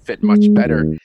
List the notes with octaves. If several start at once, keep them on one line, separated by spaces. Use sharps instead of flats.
G#3
D#2